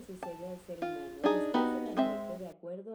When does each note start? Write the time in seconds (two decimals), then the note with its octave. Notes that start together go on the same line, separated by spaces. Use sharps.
0.23 A5
0.82 F4
1.24 D4 D#4 G#4
1.54 B3 D#4 F#4 G4
1.97 G#3 C4 E5